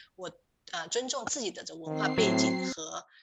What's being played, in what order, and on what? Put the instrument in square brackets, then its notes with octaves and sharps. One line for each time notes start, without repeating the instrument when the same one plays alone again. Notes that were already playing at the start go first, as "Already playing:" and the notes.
[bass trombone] D#3 [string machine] C4 C7
[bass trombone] A2 [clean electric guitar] F#3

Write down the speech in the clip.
我呃尊重自己的这文化背景和